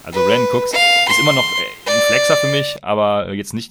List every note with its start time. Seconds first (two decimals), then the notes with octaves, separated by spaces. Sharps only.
0.13 B4
0.72 F5
1.09 C6
1.87 D5